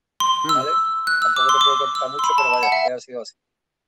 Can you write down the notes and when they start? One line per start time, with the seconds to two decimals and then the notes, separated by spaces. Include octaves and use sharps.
0.20 C6
0.49 E6
1.07 F#6
1.22 E6
1.36 D6
1.49 C6
1.61 D6
1.95 E6
2.19 C6
2.24 B5
2.38 A5
2.54 A5
2.63 F#5
2.72 E5